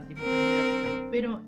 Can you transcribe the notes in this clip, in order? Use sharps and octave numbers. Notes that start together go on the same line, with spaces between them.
C4 A#4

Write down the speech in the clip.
dibujar un gatito, ¿no? Pero